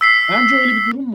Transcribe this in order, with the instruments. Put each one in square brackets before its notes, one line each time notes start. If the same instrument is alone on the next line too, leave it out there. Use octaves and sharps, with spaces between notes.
[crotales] E6 B6 C7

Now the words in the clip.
Bence öyle bir durum